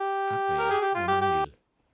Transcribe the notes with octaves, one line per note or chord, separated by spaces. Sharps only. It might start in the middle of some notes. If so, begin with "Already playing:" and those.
Already playing: G4
A#4
G#4
G4
F4
G4
G4